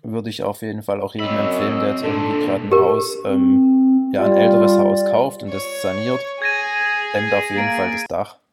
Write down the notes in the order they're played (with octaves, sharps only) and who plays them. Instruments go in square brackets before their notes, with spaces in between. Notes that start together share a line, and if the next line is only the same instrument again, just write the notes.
[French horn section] F#2 C#5 D#5 [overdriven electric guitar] C4 B5 [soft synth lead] E6
[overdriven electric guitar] A#2 C4 [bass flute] D4 [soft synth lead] A4
[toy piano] G4 A#4
[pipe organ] C4
[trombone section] G3 F4 [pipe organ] D5
[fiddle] C#5
[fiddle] G#4 [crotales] G#6 A#6 D#7
[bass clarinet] A#3 [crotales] A6 D7